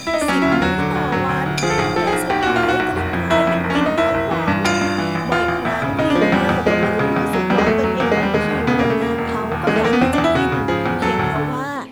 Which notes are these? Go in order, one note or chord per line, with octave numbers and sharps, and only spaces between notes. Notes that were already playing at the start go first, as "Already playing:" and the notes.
E4
D#4
D4
F#3 C#4
D2 E4
F4
F#3 F#4
D3
D2
F#3
D2
D2
F3 G#4
A4
B1 G#4
F3 A4
G#4
B1
B1 G4
A#2 F#4
F4
B1
F#4
B1
F#1
F2
F#1 E4
F2
F#1
C#4
D4
F#1
D#4
F#1 E4
F#1
E3
G2
A1 F4
G2
E3
A1
A1 F4
A1
E2 E4
C#3
C#3 D#4
D4
F3
G#3
E2 G3
E2
F3 G#3
E2
C#3
E2
F#3
E2 G3
G#3
E2 A3
F#3
E2 A#3
G#3
E2
G3
D#2 G#3
E1
C#3 B3
A#3
C#3
A3
E1 A#3
E1
E1
D#2
E2 G#3
A3
E2 A#3
B3
E2 C4
D4
E2
E4
C#3 F#4
C#3
F3 G#4
E2
F#3 A4
D2
D3